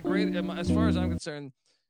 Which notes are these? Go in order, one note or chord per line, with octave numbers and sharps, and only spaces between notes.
F#3 D4 F4
F2 F3 B3 D#4